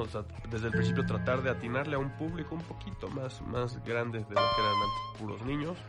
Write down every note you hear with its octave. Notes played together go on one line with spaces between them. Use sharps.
A2 F3 A4 G6 G#6
D5 F5 C6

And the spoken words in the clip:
O sea, desde el principio tratar de atinarle a un público un poquito más, más grande de lo que eran antes puros niños.